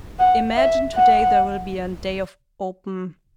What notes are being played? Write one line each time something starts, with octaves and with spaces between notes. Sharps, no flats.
F#5
E5
F#5